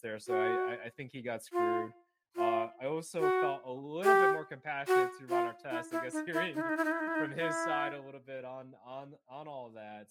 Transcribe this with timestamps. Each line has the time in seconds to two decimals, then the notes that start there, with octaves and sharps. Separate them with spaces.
0.27 F#4
1.53 F4
2.36 F4
3.19 F#4
4.04 G4
4.87 F#4
5.29 F4
5.71 E4
5.92 E4
6.12 D#4
6.33 E4
6.54 D#4
6.61 E4
6.69 D#4
6.77 E4
6.84 D#4
6.92 E4
7.00 D#4
7.07 E4
7.15 D#4
7.38 E4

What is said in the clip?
there. So I, I, I think he got screwed. Uh, I also felt a little bit more compassionate to Ron Artest, I guess, hearing from his side a little bit on on on all that.